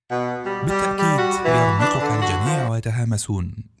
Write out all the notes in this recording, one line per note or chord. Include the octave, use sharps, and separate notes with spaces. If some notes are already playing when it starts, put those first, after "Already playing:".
B2
G3
G3
G3
F#4
E3
D4
D3
F#4
F3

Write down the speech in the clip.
بالتأكيد يرمقك الجميع ويتهامسون